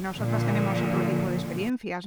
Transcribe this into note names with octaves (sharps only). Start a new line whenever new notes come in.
A#2 D3 F3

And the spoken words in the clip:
nosotras tenemos otro tipo de experiencias,